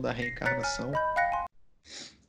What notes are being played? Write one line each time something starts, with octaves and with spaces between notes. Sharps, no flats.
A#6 C7
C#5 A#5 F#6 A6 B6 C#7
G#5 F6
D#5 B5 G6
F5 G5 F#6 A#6 C#7
G#5 C6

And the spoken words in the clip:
da reencarnação.